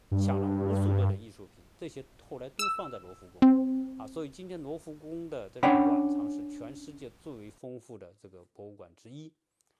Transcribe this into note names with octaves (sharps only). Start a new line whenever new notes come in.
G2
E6
C4
C#4 D4 C#5 F#5 G5 B5